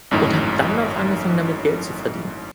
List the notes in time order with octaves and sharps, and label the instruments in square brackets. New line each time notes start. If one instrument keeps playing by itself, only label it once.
[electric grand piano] G#1 F#2 A2 D#4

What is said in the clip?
Und habe dann auch angefangen, damit Geld zu verdienen.